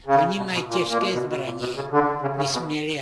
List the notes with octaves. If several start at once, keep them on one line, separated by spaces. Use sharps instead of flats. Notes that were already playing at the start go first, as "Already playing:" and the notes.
C#3
B2
B2
A#2
A#2
B2
B2
B2
A#2
B2
C#3
D3
C#3
C#3
B2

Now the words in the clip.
Oni mají těžké zbraně, my jsme měli